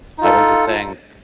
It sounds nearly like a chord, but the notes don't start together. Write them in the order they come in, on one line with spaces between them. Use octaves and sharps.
D#4 F4 A4